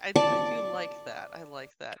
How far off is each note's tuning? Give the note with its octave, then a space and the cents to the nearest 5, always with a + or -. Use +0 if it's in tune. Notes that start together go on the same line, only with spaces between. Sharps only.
D5 +0 A5 +0